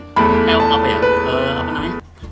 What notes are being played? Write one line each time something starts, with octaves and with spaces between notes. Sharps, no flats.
E2 E3 A3 B5
A5
B4